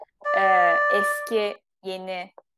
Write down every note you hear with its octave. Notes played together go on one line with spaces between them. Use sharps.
D5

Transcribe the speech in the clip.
e, eski yeni